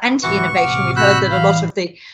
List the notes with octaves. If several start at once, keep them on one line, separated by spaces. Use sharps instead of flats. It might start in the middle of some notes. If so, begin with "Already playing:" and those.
C2 G#2 E3 F#4 C#6
A1 C3 F#5 D6 F6
F#4 B5 E6 F#6 G6
E3 F5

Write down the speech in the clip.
anti innovation. We've heard that a lot of the